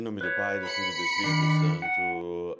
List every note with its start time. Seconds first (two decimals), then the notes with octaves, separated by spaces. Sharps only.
0.21 B4 C#5
0.65 B5 C#7
1.24 D#3 D4
1.82 F#5